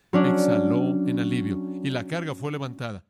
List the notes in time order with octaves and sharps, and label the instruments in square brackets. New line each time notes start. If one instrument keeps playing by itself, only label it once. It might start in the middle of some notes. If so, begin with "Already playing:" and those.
[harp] F#3 C#4 D4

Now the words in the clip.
exhaló en alivio y la carga fue levantada.